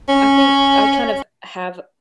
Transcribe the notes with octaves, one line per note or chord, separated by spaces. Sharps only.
C#4